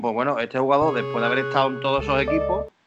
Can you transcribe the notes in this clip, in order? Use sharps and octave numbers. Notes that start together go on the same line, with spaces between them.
C3 G#4 C#5
F#6
C#2 G#3 A4
D5 D#5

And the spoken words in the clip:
Pues bueno, este jugador, después de haber estado en todos esos equipos,